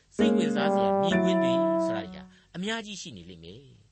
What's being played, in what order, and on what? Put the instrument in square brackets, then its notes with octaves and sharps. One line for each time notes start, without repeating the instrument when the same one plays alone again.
[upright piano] G#3 A#3 C#4
[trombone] G3
[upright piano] F#3 A6 D7 [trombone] E4